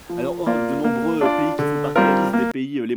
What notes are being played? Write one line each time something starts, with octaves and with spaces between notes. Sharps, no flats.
F3
A#3 F4 D5
A#3
D4 F4 D5
D3
G3 C4 F4 A#4
A#3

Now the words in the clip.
Alors, oh, de nombreux pays qui font partie de la liste des pays euh, les